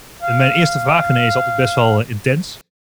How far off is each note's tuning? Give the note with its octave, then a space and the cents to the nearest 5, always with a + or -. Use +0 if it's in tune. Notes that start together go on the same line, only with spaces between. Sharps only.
F5 -15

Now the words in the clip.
en mijn eerste vraag, René, is altijd best wel intens.